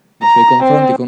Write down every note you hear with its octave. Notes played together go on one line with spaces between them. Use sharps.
A#5
C4